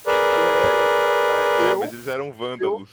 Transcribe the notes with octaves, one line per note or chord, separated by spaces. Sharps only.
G#4 A#4 B4 D5